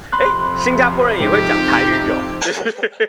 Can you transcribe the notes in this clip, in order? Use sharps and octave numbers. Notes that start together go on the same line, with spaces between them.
F2 C3 B5 C6 F#6
G#2 D#4 G4